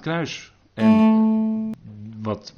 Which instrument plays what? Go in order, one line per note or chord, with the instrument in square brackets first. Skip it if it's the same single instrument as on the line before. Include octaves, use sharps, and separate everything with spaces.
[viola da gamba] A3